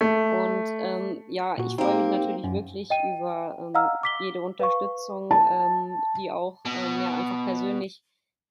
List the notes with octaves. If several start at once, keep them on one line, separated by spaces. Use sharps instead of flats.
A3
A#2 F#4
A#3 C4 D#4 G4
F#2
D#5 G5 D#7
D#5 F5 F#5 A#5 E6 F6
D6 B6 G7
B4 F5 C#6
A5
B2